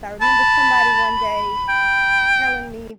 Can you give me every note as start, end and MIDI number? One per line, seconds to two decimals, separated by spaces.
0.22 1.22 81
0.22 2.26 83
1.69 2.67 79